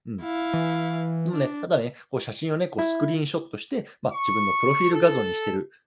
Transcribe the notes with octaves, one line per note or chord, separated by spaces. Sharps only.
E4 F5
E3
D4
E4
C#6
A4